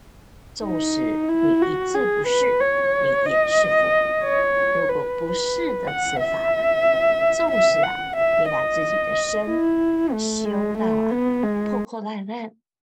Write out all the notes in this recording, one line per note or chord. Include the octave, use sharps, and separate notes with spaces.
D#4
E4
F#4
G#4
B4
C#5
D#5
C#5
B4
F#5
E5
E5
F#5
E5
D#5
E4
A3
G#3
A3
B3
G#3